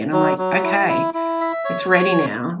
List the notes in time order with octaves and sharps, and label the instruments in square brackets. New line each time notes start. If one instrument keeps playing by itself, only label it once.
[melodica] F#3
F#3
E4
E4
E4
E5
C#5
C#5